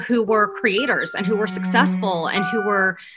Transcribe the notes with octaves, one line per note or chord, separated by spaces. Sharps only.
G4
F6
F#3
F#5 D6 F#6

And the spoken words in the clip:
who were creators and who were successful and who were